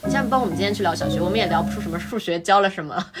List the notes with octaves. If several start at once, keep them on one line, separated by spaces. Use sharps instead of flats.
D#2 D#3 G#3 C#4 D#5
G#2 G3 C#4
D#2 C#3 G#3 D#4 C#5
C5
C#5
F5
D#2 D#3 G#3